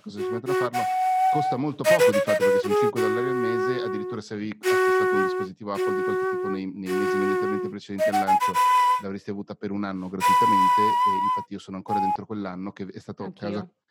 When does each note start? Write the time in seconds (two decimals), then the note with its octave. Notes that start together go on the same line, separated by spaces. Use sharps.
0.18 F#4
0.46 F#4
0.73 F#5
1.85 D#5
1.99 B4
2.13 C#5
2.27 D#5
2.40 B4
2.63 F#4
2.69 G#4
2.96 F#4
4.64 F#4
5.76 F#4
6.87 F#4
7.99 D#5
8.13 F#5
8.27 G#5
8.40 B5
8.54 B5
10.22 B5
11.89 G#5